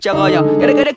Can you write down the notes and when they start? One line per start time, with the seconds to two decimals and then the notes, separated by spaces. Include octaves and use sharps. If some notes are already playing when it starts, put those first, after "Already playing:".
0.12 D3 D#4
0.28 D3
0.44 G#3
0.59 G#3 D4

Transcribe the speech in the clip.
caranya. Kadang-kadang